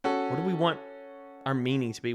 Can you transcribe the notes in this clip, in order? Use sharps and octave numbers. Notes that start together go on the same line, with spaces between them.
C#4 F#4 A4